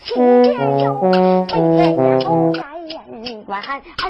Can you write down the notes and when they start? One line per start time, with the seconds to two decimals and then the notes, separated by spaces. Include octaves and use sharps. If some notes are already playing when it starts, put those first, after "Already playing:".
0.17 B3
0.59 C#3
1.02 F#3
1.55 E3
1.97 C3
2.26 E3